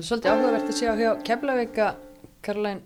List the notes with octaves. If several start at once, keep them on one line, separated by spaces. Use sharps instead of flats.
C#4 D4 A4 C5 G5 A5